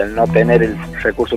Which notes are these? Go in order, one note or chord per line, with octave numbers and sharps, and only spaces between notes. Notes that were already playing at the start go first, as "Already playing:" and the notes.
E2 E3 B3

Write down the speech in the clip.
al no tener el recurso